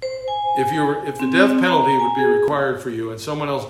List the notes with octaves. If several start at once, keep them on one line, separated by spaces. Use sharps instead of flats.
C5
G#5
C4
A#5
G#5
G#4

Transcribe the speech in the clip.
if you were, if the death penalty would be required for you and someone else